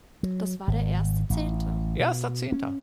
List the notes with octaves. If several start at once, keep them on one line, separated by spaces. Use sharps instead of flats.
F#3
G#1
A1
B2
C#4